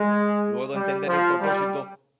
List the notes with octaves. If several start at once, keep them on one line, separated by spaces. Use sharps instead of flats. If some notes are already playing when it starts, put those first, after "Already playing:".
Already playing: G#3
G3
F3
G3